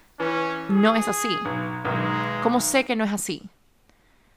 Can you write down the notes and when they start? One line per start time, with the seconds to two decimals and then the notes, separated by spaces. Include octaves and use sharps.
0.20 E3 C#4
0.71 G#4
1.45 B1
1.85 B1 D#3 G#3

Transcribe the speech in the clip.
No es así. ¿Cómo sé que no es así?